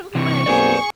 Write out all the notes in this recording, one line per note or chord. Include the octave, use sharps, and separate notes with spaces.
C3 E3 C#6
B1 A#3 C4 G#4 B4 D5